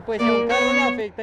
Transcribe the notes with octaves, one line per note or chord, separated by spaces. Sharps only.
A#3 D5
B3 C#5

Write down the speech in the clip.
pues si a un carro le afecta,